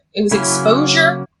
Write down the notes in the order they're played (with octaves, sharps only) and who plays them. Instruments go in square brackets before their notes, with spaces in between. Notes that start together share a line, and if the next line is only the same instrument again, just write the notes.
[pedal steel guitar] C#3 F#3 A#3 C#4 E4